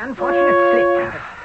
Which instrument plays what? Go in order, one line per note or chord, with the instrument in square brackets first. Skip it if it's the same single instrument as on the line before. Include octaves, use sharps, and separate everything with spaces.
[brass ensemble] F4 C#5